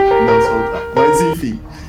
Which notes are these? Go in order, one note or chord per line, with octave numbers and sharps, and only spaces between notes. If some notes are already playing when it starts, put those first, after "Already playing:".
Already playing: G4
A#4
A#4
A#4
A#4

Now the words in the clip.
não soltar. Mas enfim,